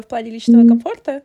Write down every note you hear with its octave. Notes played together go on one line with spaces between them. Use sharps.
A#3